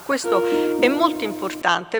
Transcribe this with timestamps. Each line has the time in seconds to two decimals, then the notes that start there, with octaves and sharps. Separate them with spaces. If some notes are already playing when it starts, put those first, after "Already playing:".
0.24 F4 A#4
0.38 F4
0.52 D#4
0.65 F4
0.79 D#4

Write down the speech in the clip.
Questo è molto importante.